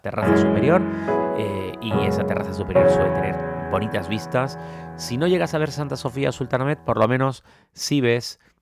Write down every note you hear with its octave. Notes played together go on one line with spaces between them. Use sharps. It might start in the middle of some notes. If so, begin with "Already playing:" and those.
F#2 E3 G#3
F#3 B3 E4 G#4 B4
F#2 C#3 G#3 B3
E2 C#3 F#3 C#4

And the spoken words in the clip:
terraza superior eh, y esa terraza superior suele tener bonitas vistas. Si no llegas a ver Santa Sofía Sultanamet, por lo menos si ves